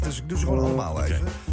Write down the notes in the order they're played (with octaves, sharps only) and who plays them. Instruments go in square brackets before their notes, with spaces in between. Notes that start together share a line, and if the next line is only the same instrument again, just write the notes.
[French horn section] C3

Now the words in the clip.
Dus ik doe ze gewoon allemaal even.